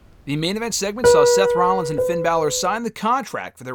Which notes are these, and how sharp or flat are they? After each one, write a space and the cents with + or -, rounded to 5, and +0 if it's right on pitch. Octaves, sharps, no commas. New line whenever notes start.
B4 -40
B4 +35